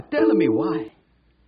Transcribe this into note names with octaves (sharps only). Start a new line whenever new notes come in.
D#4 E4 A4